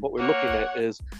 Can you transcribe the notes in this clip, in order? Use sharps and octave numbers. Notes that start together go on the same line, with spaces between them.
A#3 C#5 F#5